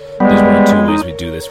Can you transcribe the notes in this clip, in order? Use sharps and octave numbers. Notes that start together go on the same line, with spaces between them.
G3 G#3 B3
D#4